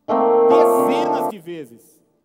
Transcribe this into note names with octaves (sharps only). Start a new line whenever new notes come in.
D#3 A3 A#3 C4
F3 C#5
D3 C4